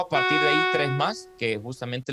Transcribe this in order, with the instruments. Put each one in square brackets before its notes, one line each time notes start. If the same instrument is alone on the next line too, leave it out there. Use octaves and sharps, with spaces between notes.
[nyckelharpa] F#4